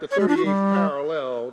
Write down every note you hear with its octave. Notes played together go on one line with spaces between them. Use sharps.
C#5
G#3
D4
F#4
G3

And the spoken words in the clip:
the 38th parallel